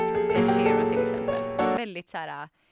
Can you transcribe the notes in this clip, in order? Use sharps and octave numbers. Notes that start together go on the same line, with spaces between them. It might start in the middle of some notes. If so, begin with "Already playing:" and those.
Already playing: F3 A#3 G4 A4
G#4
A4
A#2 F#3 A#3 G#4
G4
G#4
A4
B4
C#5
F#3 A#3 D4 F#4 A4 C#5